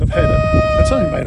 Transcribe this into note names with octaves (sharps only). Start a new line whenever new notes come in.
D#5